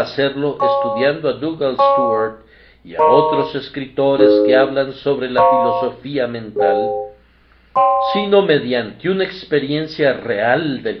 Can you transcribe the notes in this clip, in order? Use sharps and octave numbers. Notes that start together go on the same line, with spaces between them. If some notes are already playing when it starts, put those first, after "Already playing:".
C#5 G#5 C#6
C#5 G#5 C#6
A#4 D#5 A#5 C#6
D#4 G#4 C5
C5 F5 A#5 C#6
G#4 C5 G5
C#5 G5 C6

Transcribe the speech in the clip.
hacerlo estudiando a Dougal Stewart y a otros escritores que hablan sobre la filosofía mental, sino mediante una experiencia real del